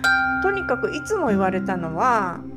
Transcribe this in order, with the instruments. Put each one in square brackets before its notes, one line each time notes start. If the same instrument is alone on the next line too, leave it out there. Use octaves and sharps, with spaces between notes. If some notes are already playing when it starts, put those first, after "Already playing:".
[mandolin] G5 [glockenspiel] F6